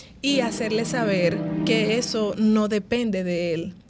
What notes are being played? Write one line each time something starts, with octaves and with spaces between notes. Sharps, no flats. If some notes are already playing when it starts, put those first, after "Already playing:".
D3 E3 G3 A#3 D#4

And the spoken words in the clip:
y hacerle saber que eso no depende de él.